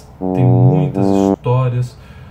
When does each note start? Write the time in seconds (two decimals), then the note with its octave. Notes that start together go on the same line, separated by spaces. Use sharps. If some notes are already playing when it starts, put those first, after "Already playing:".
0.22 F#2
0.95 G2